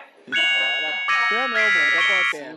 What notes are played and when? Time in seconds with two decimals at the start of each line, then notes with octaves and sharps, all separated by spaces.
0.32 F#6 G#6 C#7 F7 F#7
1.08 D6 E6 G#6 A#6 C#7 D#7
1.55 F6 G#6 B6 C7 D7
1.98 C#6 C#7 D7 G7